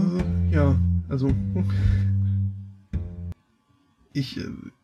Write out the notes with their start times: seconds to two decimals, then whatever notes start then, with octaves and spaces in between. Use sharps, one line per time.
0.19 F2
1.29 G2
2.93 F2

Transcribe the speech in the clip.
Äh, ja, also ich äh,